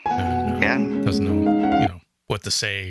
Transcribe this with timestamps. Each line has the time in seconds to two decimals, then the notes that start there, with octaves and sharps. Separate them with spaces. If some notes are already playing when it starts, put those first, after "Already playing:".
0.06 G#5
0.11 B3 F#5
0.27 B2
0.44 G#3
0.61 C#4
0.78 G#3
0.95 C#4
1.13 G#3
1.30 D#4
1.46 G#3 F5
1.63 C#4 F#5
1.72 F5